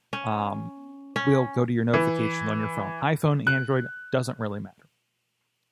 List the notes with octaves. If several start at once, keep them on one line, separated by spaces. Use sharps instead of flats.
C#4
C#4
E3
F#6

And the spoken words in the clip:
um, will go to your notifications on your phone. iPhone, Android doesn't really matter.